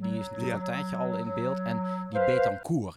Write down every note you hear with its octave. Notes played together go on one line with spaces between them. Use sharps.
F#3
B4 C5 F5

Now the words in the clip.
Die is natuurlijk Ja. een tijdje al in beeld. En die Betancourt.